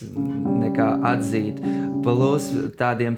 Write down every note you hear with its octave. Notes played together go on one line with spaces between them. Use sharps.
C#3
G3 C#4
C#3
G3 C#4
C#3
G3 C#4
C#3
G3 C#4
C#3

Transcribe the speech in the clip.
nekā atzīt. Plus tādiem